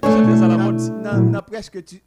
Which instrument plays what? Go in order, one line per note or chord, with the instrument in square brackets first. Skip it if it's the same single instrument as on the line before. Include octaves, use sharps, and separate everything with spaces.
[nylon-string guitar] A3 D4 C#5 [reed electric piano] G#5
[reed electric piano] B2 E4
A#2 F#3 E4